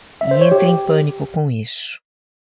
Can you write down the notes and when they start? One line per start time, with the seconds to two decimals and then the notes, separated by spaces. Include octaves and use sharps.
0.21 E5
0.31 C5
0.41 C#5
0.52 G4